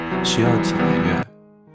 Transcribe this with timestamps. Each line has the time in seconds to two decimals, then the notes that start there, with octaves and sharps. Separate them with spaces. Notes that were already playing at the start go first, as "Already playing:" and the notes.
Already playing: E2 E3
0.11 C3 E3 F#3
0.46 E2 E3 G3
0.79 C3 E3 G3 B3